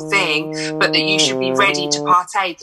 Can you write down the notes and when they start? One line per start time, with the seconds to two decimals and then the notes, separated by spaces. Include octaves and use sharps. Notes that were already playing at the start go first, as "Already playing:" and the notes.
Already playing: D#3
1.26 C3
1.66 D3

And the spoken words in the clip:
thing but that you should be ready to partake.